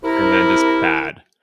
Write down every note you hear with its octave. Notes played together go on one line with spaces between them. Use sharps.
C3 E4 A#4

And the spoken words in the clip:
and then just bad.